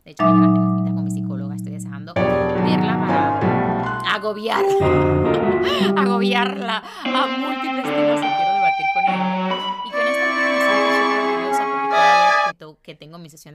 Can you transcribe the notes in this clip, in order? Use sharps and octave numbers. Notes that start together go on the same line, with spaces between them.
A#2 F#3 G#3 D#4 E5 D6
E1 F3 G4 C#5 D5
G#2 B2 D#3 F3 F#3
G#1 C#4 D#4 F4 G#5
B1 B2 F3 G3 A3
C6 F#6
G4
F2 D3 F#4 C5 D#5 A#5
A#3 F4 A4 A#4 D#5 A#5
G#3 F4 F#4 E5
G3
C4
D3
G5
F#3
B5
C4 E4 D5 C#6
G#4
C#4
D5 E5 G#5 D#6